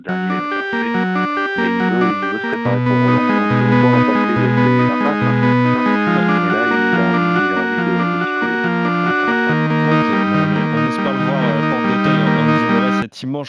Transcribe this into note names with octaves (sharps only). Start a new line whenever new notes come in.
F#3
D4
G4
A#3
F#3
D4
G4
A#3
F#3
D4
G4
A#3
B2
B3
D#4
G#3
B2
B3
D#4
G#3
B2
B3
D#4
G#3
B2
B3
D#4
G#3
F3
D4
F#4
A#3
F3
D4
F#4
A#3
F3
D4
F#4
A#3
F3
D4
F#4
A#3
D#3
A#3
D#4
G3
D#3
A#3
D#4
G3
D#3
A#3
D#4
G3
D#3
A#3
D#4
G3